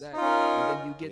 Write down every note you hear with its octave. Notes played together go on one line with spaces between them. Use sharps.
C#4 D#4 F4 A#4